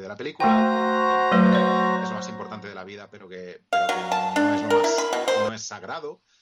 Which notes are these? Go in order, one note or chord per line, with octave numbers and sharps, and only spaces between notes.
A3 F#4 C5 G5 A#5
F#3 A3 B4
C#5 D5
F5
F#3
A5
D4
A#4
E4
B5
B2
C5